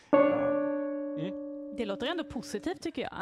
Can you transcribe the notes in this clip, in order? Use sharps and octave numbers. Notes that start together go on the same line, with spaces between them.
D4 C#5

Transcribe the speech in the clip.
Um, mm. Det låter ändå positivt tycker jag.